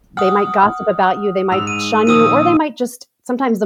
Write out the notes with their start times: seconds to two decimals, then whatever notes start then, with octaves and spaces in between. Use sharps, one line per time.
0.17 F#5 D#6 F6
1.52 G#2 E6 F7
1.67 D#7
2.07 A#2 D#3 F3 D#6 E6 D#7